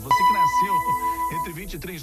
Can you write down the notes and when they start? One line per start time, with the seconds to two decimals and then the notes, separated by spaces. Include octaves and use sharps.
0.11 B5